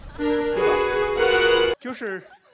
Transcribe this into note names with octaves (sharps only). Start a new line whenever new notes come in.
D4 A#4
F#4 G#4 B4
F4 F#4 G#4 A#4 B4 F#5